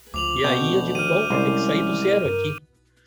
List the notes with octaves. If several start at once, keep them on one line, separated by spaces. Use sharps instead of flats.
D2 F3 D6 F7 F#7
D2 B2 C4 G6
D#3 F6 D#7
C2 G#3 C#4 C5 D5
G2 A#4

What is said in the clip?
E aí eu digo, bom, vou ter que sair do zero aqui.